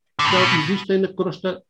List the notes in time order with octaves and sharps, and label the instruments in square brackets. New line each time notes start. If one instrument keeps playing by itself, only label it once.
[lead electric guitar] D3
G2
A2
B2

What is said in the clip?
estão existem na crosta.